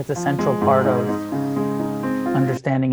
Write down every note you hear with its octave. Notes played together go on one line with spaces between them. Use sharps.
F3
G#3
G#2
D#4
D#4
C#3
G#3
D#4
C4
F4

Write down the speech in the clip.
it's a central part of understanding